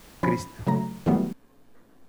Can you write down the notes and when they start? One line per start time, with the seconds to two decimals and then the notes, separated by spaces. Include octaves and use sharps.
0.23 F3 C#4 B5
0.67 C#3 F#3 A3 A#5
1.06 D#3 E3 F#3 G3 A3 B3